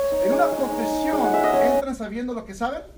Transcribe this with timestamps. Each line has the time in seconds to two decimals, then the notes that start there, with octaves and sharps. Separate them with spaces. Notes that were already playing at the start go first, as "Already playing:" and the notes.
Already playing: C#5
0.12 D#4
0.32 G#3
0.52 G#3
0.72 D#4
0.92 D#4
1.13 G#3
1.24 F#5
1.33 G#3 E5
1.44 D#5
1.53 C#4 C#5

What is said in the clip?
En una profesión entran sabiendo lo que saben.